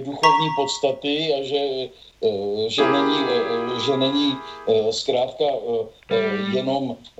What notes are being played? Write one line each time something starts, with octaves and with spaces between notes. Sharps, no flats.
A#5 C#6 B6
A#3 E4 G4 G#4
G3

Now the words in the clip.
duchovní podstaty a že Eh, že není, eh, že není eh, zkrátka jenom,